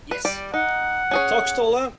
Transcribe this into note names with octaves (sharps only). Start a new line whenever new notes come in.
B4
G3 D5
D#4 F#5
C#4 G#4 C#5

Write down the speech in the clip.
Yes. Takk, Ståle.